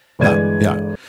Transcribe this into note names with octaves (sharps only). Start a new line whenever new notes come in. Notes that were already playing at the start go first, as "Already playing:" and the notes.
G1 E3 G#3 D5 G#6 D#7